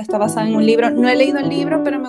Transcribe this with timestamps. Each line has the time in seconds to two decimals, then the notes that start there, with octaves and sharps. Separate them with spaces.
0.09 F#4
0.24 E3
0.39 E3
0.54 D4
0.69 D4
0.83 D4
0.97 F#4
1.12 D4
1.27 F#4
1.43 E3
1.56 F#4
1.71 D4
1.87 F#4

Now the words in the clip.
está basada en un libro. No he leído el libro, pero me